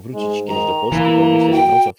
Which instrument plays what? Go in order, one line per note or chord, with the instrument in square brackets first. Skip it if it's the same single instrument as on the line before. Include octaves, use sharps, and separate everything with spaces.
[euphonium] G#2 [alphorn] G#3
[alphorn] D#3 [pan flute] A#5
[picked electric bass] E3 [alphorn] A#3 [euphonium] E4
[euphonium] F#4 [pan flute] G5